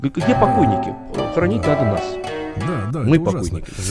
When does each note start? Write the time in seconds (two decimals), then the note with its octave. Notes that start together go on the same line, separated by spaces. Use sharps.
0.20 A2 C3 F#3
1.14 D#2 D5
1.63 F#2 G3 E4
1.97 F#4
2.24 D#3 F#4
2.60 E3